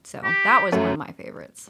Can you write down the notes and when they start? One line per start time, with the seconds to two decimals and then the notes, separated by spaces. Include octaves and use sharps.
0.24 G4
0.72 F#2 A3